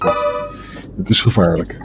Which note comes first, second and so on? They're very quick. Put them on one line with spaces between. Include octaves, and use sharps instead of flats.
D#6 B4 D5